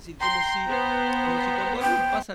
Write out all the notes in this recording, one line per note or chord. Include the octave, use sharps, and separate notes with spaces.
G5 A#5 C6
B3 C5
G5